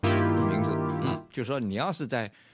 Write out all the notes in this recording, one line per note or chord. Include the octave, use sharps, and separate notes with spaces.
G2 D#3 A#3 E4 F4 G4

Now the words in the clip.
啊名字嗯。啊，就说你要是在